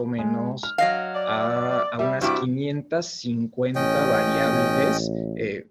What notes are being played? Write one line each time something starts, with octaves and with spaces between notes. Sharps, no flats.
G#3
F6
F#3 D#5 F5
D5
G3 E5
G2 C3 G3 E4 F#4 D6
A1 C#4 D#5 G5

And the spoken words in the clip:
o menos a, unas 550 variables eh,